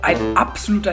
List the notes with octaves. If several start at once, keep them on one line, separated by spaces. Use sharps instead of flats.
G#2
A#2
A2